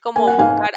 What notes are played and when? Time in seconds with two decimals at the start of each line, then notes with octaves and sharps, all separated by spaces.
0.16 A#3 G#5
0.27 F#5
0.38 G#2 F5 G#5